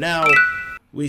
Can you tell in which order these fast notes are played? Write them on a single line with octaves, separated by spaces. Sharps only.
E6 D7 E7 B6 F#6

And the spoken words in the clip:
now we